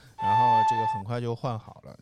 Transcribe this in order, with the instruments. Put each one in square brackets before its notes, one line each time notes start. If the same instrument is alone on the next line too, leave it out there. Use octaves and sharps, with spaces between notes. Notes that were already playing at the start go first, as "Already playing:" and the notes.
[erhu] A5